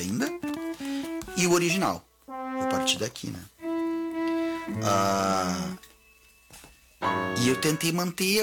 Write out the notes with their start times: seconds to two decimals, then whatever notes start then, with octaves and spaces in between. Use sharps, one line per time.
0.20 F4
0.43 D4
0.57 E4
0.80 C#4
1.03 E4
1.28 F#4
1.51 F4
1.70 E5
2.30 C4
3.61 E4
4.13 E4
4.71 A2
5.24 F#3
7.02 G#1 F#2 C#5 B5 C#6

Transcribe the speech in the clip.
ainda, e o original. Eu parti daqui, né? Uh, e eu tentei manter